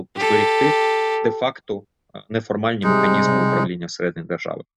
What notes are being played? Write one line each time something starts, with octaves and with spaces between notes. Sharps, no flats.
G4 A4
C3 G3 G#3 D#4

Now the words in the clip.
зберігти де-факто неформальні механізми управління всередині держави.